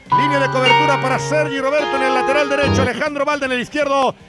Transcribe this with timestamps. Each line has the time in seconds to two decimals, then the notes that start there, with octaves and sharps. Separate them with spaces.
0.12 C#3 G4 B5 F#6
0.66 A#4 A#5 C#7 F7
1.80 F4 G#4 G#5
2.63 E2 G2 A#4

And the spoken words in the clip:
Línea de cobertura para Sergi Roberto en el lateral derecho, Alejandro Valde en el izquierdo,